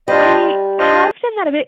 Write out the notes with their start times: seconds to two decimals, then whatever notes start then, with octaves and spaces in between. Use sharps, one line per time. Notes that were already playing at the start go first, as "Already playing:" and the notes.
0.08 G3 D4 F4 C5 D#5
0.79 D4 F4 C5 D#5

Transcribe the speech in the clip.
I have done that a bit.